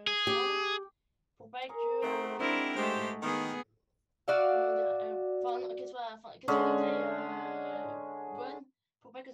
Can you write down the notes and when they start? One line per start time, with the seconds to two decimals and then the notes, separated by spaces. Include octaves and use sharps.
0.07 G#4
0.27 G4
1.69 G#4 A#4 C#5
2.02 A3 C4 D#4 F#4 G#5
2.39 C4 D4 E4 A#4
2.76 G#3 A3 G4 C5
3.22 D#3 B3 G#4
4.28 F#4 D5 E5 F5
6.48 D3 G#3 C#4 G#4